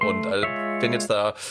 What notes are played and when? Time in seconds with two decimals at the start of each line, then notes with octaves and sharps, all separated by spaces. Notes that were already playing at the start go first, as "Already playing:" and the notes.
0.01 A3 C6
0.43 G#3 F4 C#5 E5